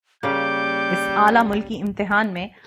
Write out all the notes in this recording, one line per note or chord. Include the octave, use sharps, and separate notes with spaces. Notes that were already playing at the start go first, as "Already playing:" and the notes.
C#3 G3 A#3 D6 G6